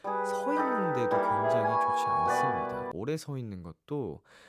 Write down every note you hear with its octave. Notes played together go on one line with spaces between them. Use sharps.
G3 G#4 B4
D#4 G4 A4
E3 G3 A#3
G#4 E5
G#5 C#6
B2 B4 D5